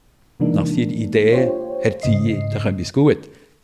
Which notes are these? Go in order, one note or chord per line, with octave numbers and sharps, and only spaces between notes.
C3 E3 G#3 A#3 D4 D#4
F4 G4 C5 C#5
G#2 C#3 D#5 C7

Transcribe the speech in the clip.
nach seiner Idee erziehe, dann können wir es gut.